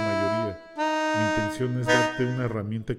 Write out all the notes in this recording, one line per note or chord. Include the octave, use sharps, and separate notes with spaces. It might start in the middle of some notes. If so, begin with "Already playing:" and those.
Already playing: E4
D#4
B3 D#4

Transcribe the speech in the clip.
mayoría. Mi intención es darte una herramienta